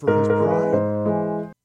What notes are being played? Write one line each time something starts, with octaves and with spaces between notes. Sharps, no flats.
G#2 A#4
A#4
E3 G#3
B4
G#2 C5
E3 G#3